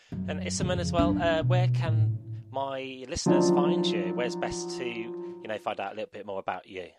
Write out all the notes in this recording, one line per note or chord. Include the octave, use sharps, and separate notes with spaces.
F#2
F2 C#3
F#3 D4
F#2
B2
A2
F3 F#3 D4 D#4